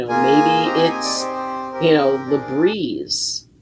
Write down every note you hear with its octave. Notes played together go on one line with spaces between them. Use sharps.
A#3 F4 G#4 G#5
C4 D#4 G4 A#5
G#5
G#5
D5
C4 G4 C5
C4 G4 A#4
A#3 D4 G#4 D5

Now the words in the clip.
know, maybe it's, you know, the breeze.